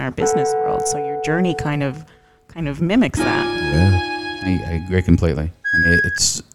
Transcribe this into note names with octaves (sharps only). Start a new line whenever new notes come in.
A4 B4 F#5
D#4 F4 D5 G#5
G#6